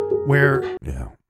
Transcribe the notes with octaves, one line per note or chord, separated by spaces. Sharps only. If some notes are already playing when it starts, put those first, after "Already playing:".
Already playing: G#4 A#4
G#4
F#4
G#4
F#4